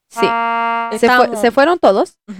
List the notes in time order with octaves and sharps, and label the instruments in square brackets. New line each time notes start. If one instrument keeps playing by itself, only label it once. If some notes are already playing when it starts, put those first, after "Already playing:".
[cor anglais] A#3